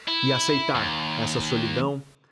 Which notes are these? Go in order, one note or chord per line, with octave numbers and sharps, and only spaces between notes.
E4
D#2